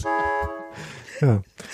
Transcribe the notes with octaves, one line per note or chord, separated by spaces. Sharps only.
E4 G#4 C#5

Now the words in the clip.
Ja.